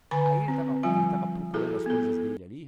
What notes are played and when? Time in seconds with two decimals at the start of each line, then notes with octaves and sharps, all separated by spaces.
0.11 D3 B4 G#5 B5
0.48 C4
0.83 F3 G3 F4 G#5
1.54 E4 F#4 G#4 A4
1.86 B3 A4